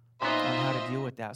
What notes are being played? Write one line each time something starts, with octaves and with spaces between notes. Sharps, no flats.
A#2 B3 D#4 F4 C5 D#5 E5